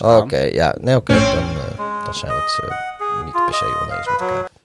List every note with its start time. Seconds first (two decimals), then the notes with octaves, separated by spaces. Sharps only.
1.09 A#1 A2 C4 C#4
1.78 G#3
2.29 D#5
2.70 F#5
3.00 G#4
3.34 F4
3.53 D#5
3.91 F5
4.06 B4
4.20 F#3